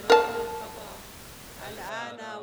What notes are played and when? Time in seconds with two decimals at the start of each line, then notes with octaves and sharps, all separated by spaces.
0.10 A#4 A5